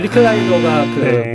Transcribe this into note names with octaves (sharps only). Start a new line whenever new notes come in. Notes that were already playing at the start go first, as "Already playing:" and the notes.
A#2 D4 F4